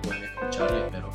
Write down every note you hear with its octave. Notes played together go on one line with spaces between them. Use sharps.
G6 C#7 D#7 E7
B3 C5
F4 B4 C5 D5 E5